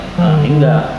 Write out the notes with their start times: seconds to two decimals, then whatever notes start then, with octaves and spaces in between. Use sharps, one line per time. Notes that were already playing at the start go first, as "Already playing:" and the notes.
0.18 F3
0.28 D#3
0.38 D3
0.49 D3
0.65 D#3